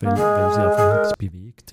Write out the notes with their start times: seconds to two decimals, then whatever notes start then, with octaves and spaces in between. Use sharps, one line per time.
0.04 A#3
0.16 G#3 G#4
0.47 G#3
0.77 G#4
0.91 A#4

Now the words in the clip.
weil, weil sie einfach nichts bewegt.